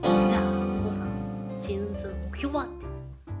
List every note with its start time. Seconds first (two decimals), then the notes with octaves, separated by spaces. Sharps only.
0.03 D3 F3 G3 B3 C#4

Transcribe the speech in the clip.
じゃあゴーさん シーズン2の目標はって